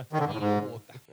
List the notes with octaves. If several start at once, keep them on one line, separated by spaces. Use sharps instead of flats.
D#3
D3
G2
A2
G#2